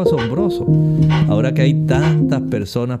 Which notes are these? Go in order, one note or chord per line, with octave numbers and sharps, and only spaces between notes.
A#4
F4
D#3
D#3
D#4
D#3
F4
C4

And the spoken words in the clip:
asombroso. Ahora que hay tantas personas